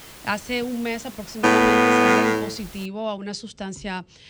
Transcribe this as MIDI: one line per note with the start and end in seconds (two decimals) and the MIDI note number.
1.44 2.54 45
1.44 2.44 59